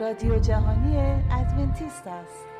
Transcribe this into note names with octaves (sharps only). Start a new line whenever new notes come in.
D1 G1